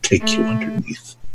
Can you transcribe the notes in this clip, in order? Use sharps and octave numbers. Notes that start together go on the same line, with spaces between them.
A3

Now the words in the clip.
take you underneath